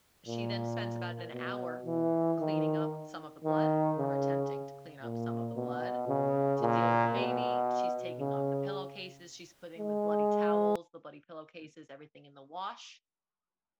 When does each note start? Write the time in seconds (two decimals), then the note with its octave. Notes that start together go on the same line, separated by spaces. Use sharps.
0.28 A#2
1.33 B2
1.85 E3
2.39 D#3
3.44 D#3
3.98 C#3
5.02 A#2
5.56 B2
6.08 C#3
6.61 A#2
7.14 B2
8.19 C#3
9.78 G#3